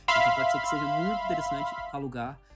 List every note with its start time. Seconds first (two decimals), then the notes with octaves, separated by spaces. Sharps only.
0.08 E5 F5 B5 C6